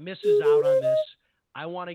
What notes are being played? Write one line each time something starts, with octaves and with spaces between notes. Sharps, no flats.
G#4
A4
C5
D#5